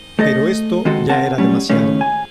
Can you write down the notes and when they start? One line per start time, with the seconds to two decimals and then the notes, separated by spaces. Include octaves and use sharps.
0.19 A3 A4 D#5
0.85 D#3 G#3 C4 F#4 A4
1.09 C4 A#4 F#5 A5
1.38 F#3 G3 A3 C#4
1.70 D#2 A2 C#3 A3 C#4
2.01 G#5